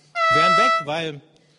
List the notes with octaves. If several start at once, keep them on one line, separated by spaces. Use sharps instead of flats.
E5